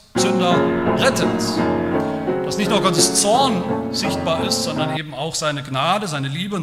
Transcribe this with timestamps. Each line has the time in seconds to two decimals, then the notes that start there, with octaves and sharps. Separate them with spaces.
0.15 A#2 F#3 C4 F#4
0.50 F#1 F#2 C#3 F3 A#3
0.86 A#1 A2 F#3 A3 C4
1.21 A#1 A2 F#3 A#3 D#4
1.56 F#1 F#2 F3 A#3 D#4
1.91 D#3 A3 C#4
2.27 C#3 F#3 C4 F#4
2.62 C#2 C#3 F3
2.98 C#3 F#3 A3 C#4 F#4
3.33 F1 F2 C#3 A3 C4
3.68 A#2 A3 C#4 A4
4.03 F#1 F2 D#3
4.38 A#2 A3 C4
4.76 C3 D#3